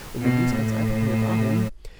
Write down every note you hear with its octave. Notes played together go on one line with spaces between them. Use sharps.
B2
A2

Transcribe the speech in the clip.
Und mir ging es ganz einfach nur darum,